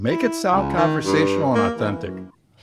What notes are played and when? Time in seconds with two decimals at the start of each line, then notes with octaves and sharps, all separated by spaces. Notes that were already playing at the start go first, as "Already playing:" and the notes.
0.10 E4
0.53 C#2
0.76 D#3
1.06 G2
1.55 A#3
1.78 E3
2.05 F#2